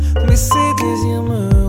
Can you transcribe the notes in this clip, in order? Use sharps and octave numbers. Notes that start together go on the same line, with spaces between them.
C5
C6
E4